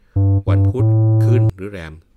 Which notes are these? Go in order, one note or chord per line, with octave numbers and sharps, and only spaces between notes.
G2
G2
A2